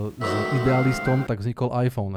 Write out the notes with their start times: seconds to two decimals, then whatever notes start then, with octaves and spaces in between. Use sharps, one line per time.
0.21 A1 G#2 D#3 F#3 E5
0.67 F5
1.06 G5